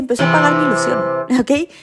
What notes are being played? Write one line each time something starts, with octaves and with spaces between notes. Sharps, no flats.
C3 E3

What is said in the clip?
empezó a apagar mi ilusión, ¿ok?